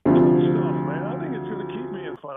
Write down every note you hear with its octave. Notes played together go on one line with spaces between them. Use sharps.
D2 C3 F3